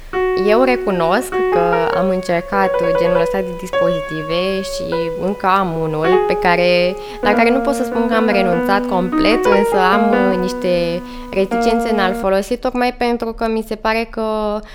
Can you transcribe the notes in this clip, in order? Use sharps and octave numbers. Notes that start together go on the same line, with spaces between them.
F#4
F#4
G#4
A#4
C#5
B4
C#5
B4
C#5
B4
C#5
B4
C#5
B4
F#4
G#4
B3
A#3
B3
B3
A#3
B3
D#4
F#4
B4
A#4
G#4
A#3
B3
B3
A#3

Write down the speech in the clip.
Eu recunosc că am încercat genul ăsta de dispozitive și încă am unul pe care, la care nu pot să spun că am renunțat complet, însă am uh, niște reticențe în a-l folosi tocmai pentru că mi se pare că